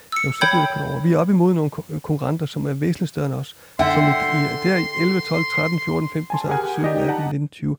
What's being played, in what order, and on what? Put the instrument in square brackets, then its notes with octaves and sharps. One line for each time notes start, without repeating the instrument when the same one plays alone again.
[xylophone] E6 C#7
C#5 G5 B5 G6 G#6
[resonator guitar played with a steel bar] D3 [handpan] E5 [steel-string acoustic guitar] F#5 G5 [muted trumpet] C6
[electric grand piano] G#5 A5 C6
G4 G#4 A#4 F#5 G#5
D#4 G4 D5 D#5
F#5 A5 A#5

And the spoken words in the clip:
jamen så bliver det kørt over. Vi er oppe imod nogle konkurrenter, som er væsentligt større end os, som i, i der 11, 12, 13, 14, 15, 16, 17, 18, 19, 20